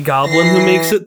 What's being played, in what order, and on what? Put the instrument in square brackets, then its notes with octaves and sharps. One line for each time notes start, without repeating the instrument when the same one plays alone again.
[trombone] E3 [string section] A#6 C7